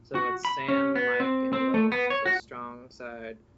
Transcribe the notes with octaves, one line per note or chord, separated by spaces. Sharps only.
F#4
B5
C#4
B3
C4
C4
A3
B3
C#5
F#4